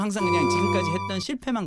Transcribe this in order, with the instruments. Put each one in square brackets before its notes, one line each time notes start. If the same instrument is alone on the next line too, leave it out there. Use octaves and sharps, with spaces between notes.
[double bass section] G2 [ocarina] F4 [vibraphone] B5 [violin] D6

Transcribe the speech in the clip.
항상 그냥 지금까지 했던 실패만